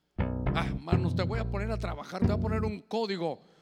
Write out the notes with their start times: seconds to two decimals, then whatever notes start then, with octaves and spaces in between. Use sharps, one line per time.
0.18 B1 F#2
0.45 F1 C2 F2 D3
0.92 F#2 B2 E3 F3
1.33 A#1
2.22 C2 F#2 F3 A#3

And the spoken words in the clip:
Ah, manos, te voy a poner a trabajar, te voy a poner un código,